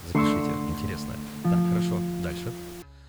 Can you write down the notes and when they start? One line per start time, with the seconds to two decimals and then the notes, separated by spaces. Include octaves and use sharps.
0.15 D3 A3 C6 C#6 E6
1.44 F3